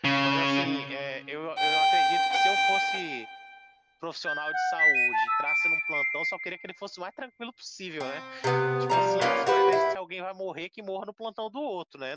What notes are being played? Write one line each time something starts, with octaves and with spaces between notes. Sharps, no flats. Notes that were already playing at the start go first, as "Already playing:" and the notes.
C#3
G5
G5
G6
F#5
B6
D#7
A5
E6
D7
C7
C4
C3 B3
F3 G3 A#5
A#3 B3 C#4 F4
F#4 G4 B4
E4